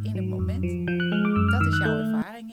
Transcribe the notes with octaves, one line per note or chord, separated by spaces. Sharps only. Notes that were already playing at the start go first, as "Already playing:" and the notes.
Already playing: G#2
F#3
F2
F3
F3 G6
F#6
G#3 F6
D6
F#2 E6
F6
D#3 E6
F#6
A3 G6